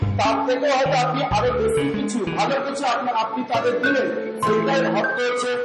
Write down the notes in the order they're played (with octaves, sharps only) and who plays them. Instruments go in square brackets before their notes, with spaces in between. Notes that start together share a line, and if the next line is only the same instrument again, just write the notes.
[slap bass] G2
C#4
D#3
A#1
D2
C#3
G#3
E3
[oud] D4 E4 C#5
[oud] A3 C#5 [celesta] F#6 G6
[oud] E3 F3 A3 [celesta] C6
[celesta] G6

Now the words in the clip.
তার থেকে হয়তো আপনি আরও বেশি কিছু ভালো কিছু আপনার আপনি তাদের দিলেন সেইটাই অর্থ হচ্ছে